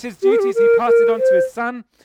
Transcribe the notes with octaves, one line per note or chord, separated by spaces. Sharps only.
G4
A#4
G4
A#4
A#4
C5